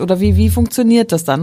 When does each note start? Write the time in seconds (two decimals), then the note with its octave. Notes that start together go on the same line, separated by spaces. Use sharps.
0.24 F2